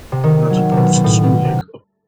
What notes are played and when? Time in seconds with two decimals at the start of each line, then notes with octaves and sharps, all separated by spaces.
0.12 C3
0.24 D#3
0.50 F#3
0.72 C3
0.77 B2
0.95 B2
1.04 A2
1.24 B2
1.45 C3